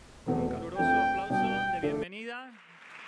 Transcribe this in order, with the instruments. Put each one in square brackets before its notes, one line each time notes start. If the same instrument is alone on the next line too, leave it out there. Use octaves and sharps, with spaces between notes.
[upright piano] E1 E2 B2 A3 C4
[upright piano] F2 E3 A3 D4 [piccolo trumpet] G5
[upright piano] B2 G3 D4 [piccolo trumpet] G5
[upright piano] D3 A3 D4